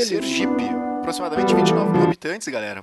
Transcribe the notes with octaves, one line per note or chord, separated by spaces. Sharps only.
C4 E4
B3 D4
B3 D4
G3 B3
F3 A3
E3 G3
D3 F3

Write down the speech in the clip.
Sergipe. Aproximadamente 29 mil habitantes, galera.